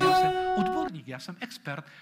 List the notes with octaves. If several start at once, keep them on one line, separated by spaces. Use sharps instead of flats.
F#4